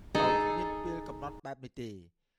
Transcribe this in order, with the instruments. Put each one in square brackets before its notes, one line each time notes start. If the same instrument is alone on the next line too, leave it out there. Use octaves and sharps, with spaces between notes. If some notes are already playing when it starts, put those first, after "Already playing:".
[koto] D#4 G#4 A4